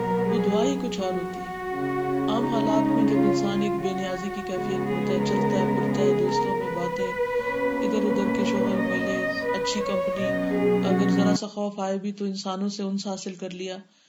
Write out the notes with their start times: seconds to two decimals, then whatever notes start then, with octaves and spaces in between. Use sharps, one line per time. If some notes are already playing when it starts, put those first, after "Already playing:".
Already playing: B2 F#3 B3 A#4
0.28 G#4
0.99 F#4
1.34 F#4
1.69 C#3 G#3 C#4
2.40 D#4
3.10 F4
3.46 F4
3.81 F#4
4.52 C#3 G#3 B3 F#4
4.87 G#4
5.22 A#4
5.93 G#4
6.29 A#4
6.64 B4
7.34 B2 A#3 C#4
8.05 B4
8.76 D#5
9.45 B4
9.81 C#5
10.17 B2 F#3 C#4 D#5
10.53 G#4
10.87 F#4